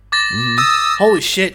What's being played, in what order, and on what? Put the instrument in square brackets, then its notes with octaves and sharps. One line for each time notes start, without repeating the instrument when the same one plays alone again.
[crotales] D6 A6 A#6
[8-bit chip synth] D#6 E6